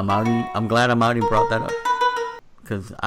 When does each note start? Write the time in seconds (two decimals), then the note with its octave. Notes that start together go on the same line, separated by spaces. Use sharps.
0.10 E4
0.25 F#4
1.21 A#4
1.37 A#4
1.69 A#4
1.85 B4
2.01 B4
2.16 A#4